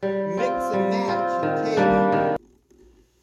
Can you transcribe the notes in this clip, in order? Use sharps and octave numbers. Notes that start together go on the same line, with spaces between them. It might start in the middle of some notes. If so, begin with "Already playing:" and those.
G3
C4 F4
G3
C4 F4
D#3
G3 A#3 D4
D#3